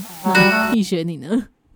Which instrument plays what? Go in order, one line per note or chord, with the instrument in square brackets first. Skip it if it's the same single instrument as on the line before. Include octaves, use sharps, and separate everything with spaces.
[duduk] F#3
[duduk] G3 [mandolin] F#4
[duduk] A3